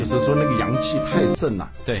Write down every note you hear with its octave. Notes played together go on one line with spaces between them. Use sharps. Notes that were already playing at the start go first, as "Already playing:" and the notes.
Already playing: D2 D3 A3 D#4
C5
D5
D#5
D3 G3 C4 F4 C5